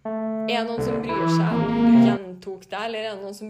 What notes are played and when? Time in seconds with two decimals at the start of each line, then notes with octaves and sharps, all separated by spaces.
0.05 A3
0.78 C2 D3
1.09 E3 E4
1.51 G#1 A#3
1.95 C3